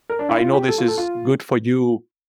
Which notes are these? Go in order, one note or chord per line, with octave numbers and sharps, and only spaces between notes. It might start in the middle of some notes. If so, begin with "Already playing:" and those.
A#4
D4
E4
F4
G4
A4
F4
A4
F4